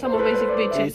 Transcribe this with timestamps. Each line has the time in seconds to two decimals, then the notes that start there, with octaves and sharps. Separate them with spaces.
0.05 C5
0.14 A4
0.19 B4
0.34 C5
0.48 D5
0.71 E5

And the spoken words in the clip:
Somos basic Y bitches.